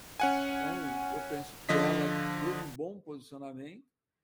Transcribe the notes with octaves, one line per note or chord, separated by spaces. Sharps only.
C#4 F#5 G#5
D3 F3 D#5 B6